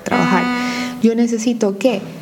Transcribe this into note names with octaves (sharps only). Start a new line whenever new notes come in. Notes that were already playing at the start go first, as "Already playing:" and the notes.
B3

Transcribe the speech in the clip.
trabajar. Yo necesito que